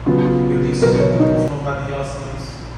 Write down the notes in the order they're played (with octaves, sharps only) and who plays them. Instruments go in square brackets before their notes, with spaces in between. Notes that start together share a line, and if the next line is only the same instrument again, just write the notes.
[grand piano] C#3 F#3 B3 F4
F4
B2 F#3 B3 A#4
C#5
D#4